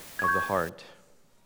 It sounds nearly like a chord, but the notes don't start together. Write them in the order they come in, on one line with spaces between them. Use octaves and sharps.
G#6 C#6 G6